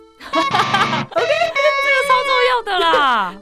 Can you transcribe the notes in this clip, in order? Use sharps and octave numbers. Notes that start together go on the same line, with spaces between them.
C#5
C#2 A#2
D#5 E5
C#5